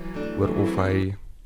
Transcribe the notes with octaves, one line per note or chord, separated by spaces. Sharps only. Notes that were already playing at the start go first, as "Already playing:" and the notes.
Already playing: E3 F#3
A3 D4
E3 F#3 A3
C4 E4 G#4